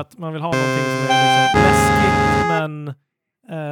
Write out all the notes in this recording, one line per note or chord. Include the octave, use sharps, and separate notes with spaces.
C3 C5
G5
D#2 G#2 C#3 G#4